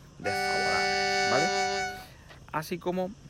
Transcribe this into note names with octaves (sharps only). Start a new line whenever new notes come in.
G3 F#5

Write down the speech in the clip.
desfavorables, ¿vale? Así como